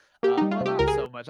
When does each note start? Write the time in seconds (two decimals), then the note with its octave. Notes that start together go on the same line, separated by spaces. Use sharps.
0.23 A#3 G4
0.37 G3 D#4
0.51 F4
0.61 C3
0.66 G4
0.79 C#2 A#4
0.88 G#4